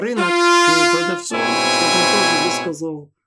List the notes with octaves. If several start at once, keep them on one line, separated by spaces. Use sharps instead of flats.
F4
G#2 B2 C4 E4 C#5 G#5